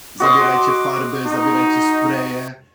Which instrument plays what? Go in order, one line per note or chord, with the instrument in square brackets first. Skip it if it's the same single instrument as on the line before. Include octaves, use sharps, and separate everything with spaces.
[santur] F#4 D#5 C6 [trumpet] D6
[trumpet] D#4